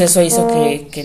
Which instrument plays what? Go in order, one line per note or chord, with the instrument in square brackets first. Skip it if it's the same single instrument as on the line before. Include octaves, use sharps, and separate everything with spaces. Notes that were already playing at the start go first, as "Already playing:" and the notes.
[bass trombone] A#3